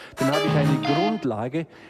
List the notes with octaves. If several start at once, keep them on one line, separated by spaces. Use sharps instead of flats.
E5
G#4 D5
D#3 A3
D#4
E4 F5